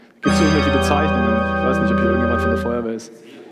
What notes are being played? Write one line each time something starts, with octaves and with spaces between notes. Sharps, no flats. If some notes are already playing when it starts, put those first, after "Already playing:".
E2 G3 C#5 D#6 G6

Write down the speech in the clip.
Gibt es irgendwelche Bezeichnungen? Ich weiß nicht, ob hier irgendjemand von der Feuerwehr ist.